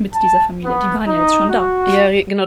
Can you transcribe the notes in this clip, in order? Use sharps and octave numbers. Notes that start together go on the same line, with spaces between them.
A5
B3
D#4
F#4